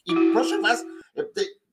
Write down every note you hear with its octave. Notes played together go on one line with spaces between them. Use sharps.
E4
F#4